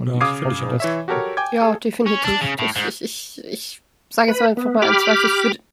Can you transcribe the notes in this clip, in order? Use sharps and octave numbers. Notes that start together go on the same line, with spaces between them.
C#3 F5 D6 D#6 G#6 C7
E3 C#5 E5
F#4 G4 A4 A#4 C#5
G5 G#5 D6 G#6
G#4 A4
C#4
D4
C#3
A2
G#2
B4 B5
B3
G4 B5 D6 F6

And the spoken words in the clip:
Und ja, ich hoffe, ich auch. dass äh, ja, definitiv. Das, ich ich, ich sage jetzt mal einfach mal im Zweifel für,